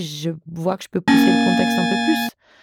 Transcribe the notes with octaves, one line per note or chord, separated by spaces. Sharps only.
A#3 C#4 G#5 A6